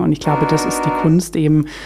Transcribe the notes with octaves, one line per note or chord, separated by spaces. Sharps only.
B3 D4 D#4 F#4 A#4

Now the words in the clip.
Und ich glaube, das ist die Kunst, eben